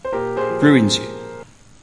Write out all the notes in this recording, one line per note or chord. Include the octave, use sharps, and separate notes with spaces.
C5
A#2 G4 A#4
G#4 C5
F3
G#4 C5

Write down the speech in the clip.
ruins you.